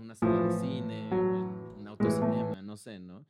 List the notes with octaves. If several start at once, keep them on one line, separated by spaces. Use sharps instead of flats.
A2 E3 F3
F#3
A2 E3 G#3
A3